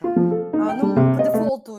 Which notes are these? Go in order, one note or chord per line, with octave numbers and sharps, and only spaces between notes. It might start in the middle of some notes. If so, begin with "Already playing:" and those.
F4
F3
A4
D#4
G5
G3
C3
D#5
A3